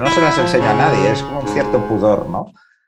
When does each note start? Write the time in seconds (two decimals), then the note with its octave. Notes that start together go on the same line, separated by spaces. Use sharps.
0.05 E4
0.39 F3
0.60 C#3
1.44 G#2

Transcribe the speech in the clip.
no se las enseño a nadie, es como un cierto pudor, ¿no?